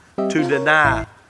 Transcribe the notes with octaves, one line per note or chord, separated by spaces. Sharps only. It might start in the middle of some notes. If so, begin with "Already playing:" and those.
G3 C4 G4 D#5 E5
C4 F4
A#4 C#5
A1 E4 E5 C7